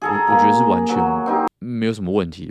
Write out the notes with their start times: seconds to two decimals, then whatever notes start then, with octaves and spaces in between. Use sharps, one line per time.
0.01 G#4 A4 A#5
0.27 A#3 G#5 A#5
0.89 F#3
1.26 C4 D#4 G4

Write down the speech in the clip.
我我觉得是完全没有什么问题。